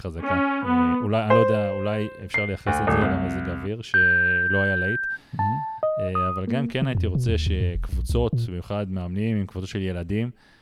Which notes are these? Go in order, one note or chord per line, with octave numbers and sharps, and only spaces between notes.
C#4
B3
C5
C7
D2
D1
C2
G6
A5
D#5
D#6
A#3
C3
F2
B2
D#2
D#2
F2
E1
A#1
C2
A#2